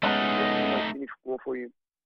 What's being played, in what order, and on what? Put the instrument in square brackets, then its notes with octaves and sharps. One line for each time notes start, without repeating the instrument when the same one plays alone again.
[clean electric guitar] G#3 B3 C#4 [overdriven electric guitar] A3 D#4 [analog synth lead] D#5